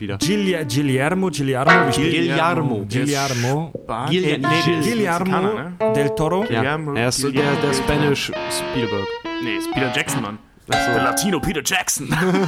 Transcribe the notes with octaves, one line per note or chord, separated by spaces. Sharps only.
D4
A#3 F#4 E5
F4
A3
B4
G2 A#3
F4 D#5
A#4
E4
D#5 F#5
D#2 C#3
C#4 C5 E5 F5 G5